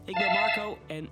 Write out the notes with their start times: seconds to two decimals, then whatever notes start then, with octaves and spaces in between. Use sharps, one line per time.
0.13 A5
0.16 F5
0.20 E5